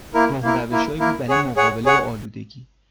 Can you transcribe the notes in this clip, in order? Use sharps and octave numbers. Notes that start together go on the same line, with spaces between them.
A#3 E4 A#4
A#3 E4 A#4
A#3 E4 A#4
A#3 E4 A#4
G#4 C#5 F#5
G#4 C#5 F#5
G#4 C#5 F#5